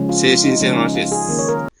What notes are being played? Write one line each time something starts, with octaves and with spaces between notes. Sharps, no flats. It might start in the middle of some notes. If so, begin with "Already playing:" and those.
Already playing: C#3 F3 G#3 C#4
F4
F4
D#4
C#3 F3 G#3 C#4
D#4
F4
G#4
D#3 A#3 C#4
C#5
A#4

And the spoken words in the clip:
精神性の話です。